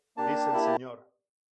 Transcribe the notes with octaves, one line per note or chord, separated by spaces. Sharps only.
A#3 D4 G4 A5
A#3 E4 G4